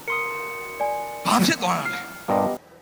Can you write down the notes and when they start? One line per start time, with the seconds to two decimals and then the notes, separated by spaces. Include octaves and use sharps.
0.08 A#4 C6 D#6 C#7
0.80 D5 G#5
1.85 F6 C7
2.28 G2 A#2 B3 G4 D#5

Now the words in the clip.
ဘာဖြစ်သွားတာလဲ